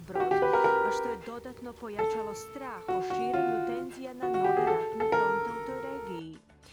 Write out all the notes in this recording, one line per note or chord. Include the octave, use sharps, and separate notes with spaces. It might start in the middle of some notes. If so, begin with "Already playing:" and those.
G4
F#4
G4
B4
A#4
A#4
A4
F#4
F#4
F4
F#4
F#4
G4
G#4
A4
A4
A#4